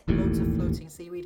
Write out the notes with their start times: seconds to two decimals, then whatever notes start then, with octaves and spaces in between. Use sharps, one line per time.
0.08 E1 A1 D#2 A2